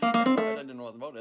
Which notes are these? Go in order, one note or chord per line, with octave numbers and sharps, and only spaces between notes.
A#3
A#3
C4
A3